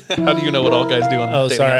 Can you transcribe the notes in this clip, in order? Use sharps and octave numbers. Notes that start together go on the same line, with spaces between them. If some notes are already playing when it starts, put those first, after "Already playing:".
F3 E4
E4 A#4
F5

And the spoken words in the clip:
How do you know what all guys do on Oh, dating sorry.